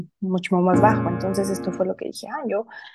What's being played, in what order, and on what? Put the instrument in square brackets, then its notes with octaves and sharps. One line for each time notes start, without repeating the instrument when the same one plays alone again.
[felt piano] F2 A#2 C#3 G#3 C#4